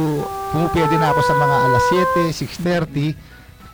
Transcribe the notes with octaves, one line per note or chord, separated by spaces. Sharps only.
G4
A4
B4
C5